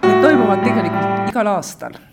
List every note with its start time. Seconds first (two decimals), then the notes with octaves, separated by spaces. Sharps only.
0.03 A2 F#4
0.33 G3
0.62 A2
0.93 G3